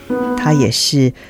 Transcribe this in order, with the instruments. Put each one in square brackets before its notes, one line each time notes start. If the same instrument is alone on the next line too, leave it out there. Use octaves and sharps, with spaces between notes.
[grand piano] B3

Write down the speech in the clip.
他也是